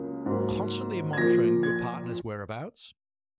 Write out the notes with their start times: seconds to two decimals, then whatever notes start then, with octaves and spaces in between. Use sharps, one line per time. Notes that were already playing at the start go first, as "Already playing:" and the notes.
Already playing: C#2 C#3 F#3 A#3
0.26 G#2 F#3 A#3
1.13 G#6
1.18 A#2 F3 A#3 A#6
1.63 G#6